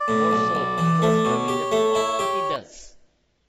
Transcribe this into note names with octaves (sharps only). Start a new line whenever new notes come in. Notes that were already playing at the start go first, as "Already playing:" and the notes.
Already playing: D5
A2
B1
B1
E3
A3
B2 C#5
G4
A3
E4
G4